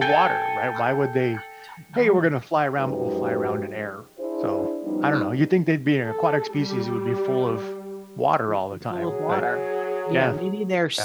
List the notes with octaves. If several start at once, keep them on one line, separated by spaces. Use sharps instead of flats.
A4 G5 G#5
F#2 F3 G#3 D#4 G4 B4
D4 E4 G#4 C5
F3 G3 B3 C#4 D#4
A4
G3
F#3 G#4